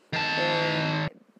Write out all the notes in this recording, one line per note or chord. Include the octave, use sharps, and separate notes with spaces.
D#3 A5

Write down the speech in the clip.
Eh,